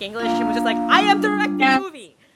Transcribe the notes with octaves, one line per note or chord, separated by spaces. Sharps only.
A#3 D4 F4 F5
G3 D4 F4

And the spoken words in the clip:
English and was just like, "I am directing Yeah. a movie,"